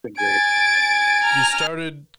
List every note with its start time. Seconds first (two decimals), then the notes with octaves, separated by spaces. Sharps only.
0.18 G#5 A6 D7
1.24 A#5 F6